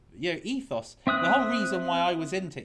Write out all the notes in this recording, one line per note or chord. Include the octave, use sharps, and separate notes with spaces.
C4 E5 D#6 F#6